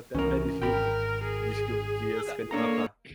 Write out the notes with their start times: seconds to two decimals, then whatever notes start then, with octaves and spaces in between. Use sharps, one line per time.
0.15 C2 E3 C#4 A#4
0.62 G#1 A#4 G5 B5
1.24 G#4
2.51 A#3 D4 A4 C#5 A#5